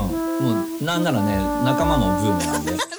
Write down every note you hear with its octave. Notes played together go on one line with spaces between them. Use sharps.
E4
D#4
D#4
D4
D#4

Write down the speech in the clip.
もう、なんならね、仲間もブーメランで。もう